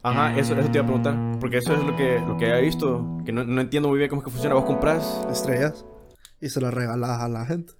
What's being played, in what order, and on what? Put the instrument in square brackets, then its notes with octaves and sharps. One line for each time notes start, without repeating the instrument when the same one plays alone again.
[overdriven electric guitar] A#2
[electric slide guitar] E2 B4
[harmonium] C#3 F#3 A3 B3